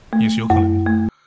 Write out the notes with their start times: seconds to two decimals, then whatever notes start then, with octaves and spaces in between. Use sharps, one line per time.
0.13 A3
0.50 F#2
0.87 A3